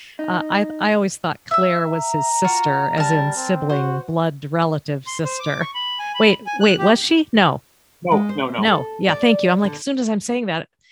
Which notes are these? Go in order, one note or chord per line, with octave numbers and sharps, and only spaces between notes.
D#4
E5 E6
A#5
F4 F#4
G3 A#4 A5
C4
F#4 C5
C6
C5
D6
C#6
B5
G#5
B5
G#5
F#6
G4
G#3
C5
A4
D5
D3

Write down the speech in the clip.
Uh, I, I always thought Clare was his sister, as in sibling, blood relative sister. Wait, wait, was she? No. No, no, no. No. Yeah, thank you. I'm like, as soon as I'm saying that,